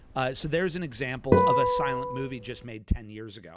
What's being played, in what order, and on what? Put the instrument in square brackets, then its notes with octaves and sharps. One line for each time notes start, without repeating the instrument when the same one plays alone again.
[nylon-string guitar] B4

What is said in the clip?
Uh, so there's an example of a silent movie just made 10 years ago.